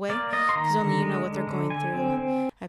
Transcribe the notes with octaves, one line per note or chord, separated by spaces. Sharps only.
A#3 D5
A#3 D#5
C6
D#3 A#5
D3
G#3
D3
D3
D3 G#5
C4
C4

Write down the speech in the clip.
way because only you know what they're going through. I